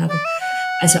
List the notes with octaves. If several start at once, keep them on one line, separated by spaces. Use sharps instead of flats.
D5
E5
F#5